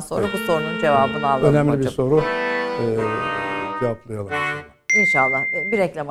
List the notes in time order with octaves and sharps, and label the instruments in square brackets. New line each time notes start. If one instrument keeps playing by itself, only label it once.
[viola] A3 A#4
[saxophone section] E2 G3 B3 [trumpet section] A3
[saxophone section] G2 [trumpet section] D#4
[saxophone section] D3 [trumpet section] F#4
[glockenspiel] C7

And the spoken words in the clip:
sonra evet. bu sorunun cevabını alalım Önemli hocam. bir soru. E, cevaplayalım inşallah. İnşallah. Bir reklam